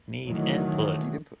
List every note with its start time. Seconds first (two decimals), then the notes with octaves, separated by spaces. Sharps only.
0.25 D#3 E3 F#3 A3